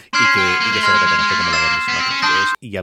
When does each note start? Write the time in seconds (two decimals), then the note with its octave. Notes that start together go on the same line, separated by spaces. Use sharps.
0.13 D4 C6 F6 G#6 C7
0.25 C#4
0.37 C4
0.48 B3
0.60 A#3
0.72 A3
0.83 G#3 C6 F6 G#6
0.94 G#3
1.07 G#3
1.19 G#3
1.29 A3
1.41 A#3
1.52 E6 A6 C7 E7
1.88 B3
1.99 C4
2.11 C#4
2.22 D4 A5 C6 D#6 G6 A#6
2.34 D#4